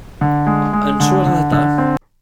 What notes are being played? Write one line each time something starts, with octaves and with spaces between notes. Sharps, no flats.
D3
G#3
G#3
D3
D3
D3
C4